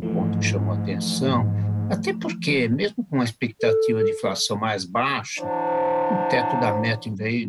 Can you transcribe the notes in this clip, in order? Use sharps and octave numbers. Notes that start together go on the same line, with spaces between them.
G#2 E3 F3 A3
A4
E3 F#3 D4 C5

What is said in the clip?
um ponto que chamou atenção, até porque, mesmo com a expectativa de inflação mais baixa, o teto da meta em